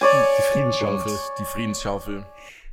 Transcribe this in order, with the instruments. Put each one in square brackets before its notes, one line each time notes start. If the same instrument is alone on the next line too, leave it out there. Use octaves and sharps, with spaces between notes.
[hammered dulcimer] C#5 D5 G#5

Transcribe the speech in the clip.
Die Friedensschaufel. Und die Friedensschaufel.